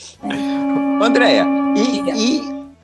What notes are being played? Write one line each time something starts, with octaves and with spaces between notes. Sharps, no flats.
C#4 D5